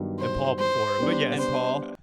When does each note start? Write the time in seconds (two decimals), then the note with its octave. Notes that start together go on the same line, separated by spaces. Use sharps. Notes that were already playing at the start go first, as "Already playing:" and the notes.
Already playing: G2 D#3 F#3 B3 D4
0.18 C5
0.58 C5
0.98 G3 B3 D4
1.38 C5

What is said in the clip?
and Paul before him, but yes, and Paul,